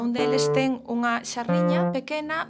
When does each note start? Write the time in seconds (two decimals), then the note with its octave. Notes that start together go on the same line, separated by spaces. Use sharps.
0.18 D3
1.49 F3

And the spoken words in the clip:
un deles ten unha xarriña pequena